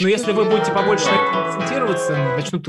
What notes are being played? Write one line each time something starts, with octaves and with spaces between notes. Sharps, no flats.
E3
A4
G3 C4
A#4
G#3 B4
C#4 F#4 A4
E3
G#3 C4 E4 G#4
F#3 C5
C5
B3 E4 G#4
B4